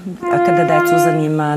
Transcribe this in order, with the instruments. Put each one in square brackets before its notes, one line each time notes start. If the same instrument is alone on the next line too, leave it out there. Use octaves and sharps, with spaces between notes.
[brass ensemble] F4
F4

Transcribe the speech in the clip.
kada decu zanima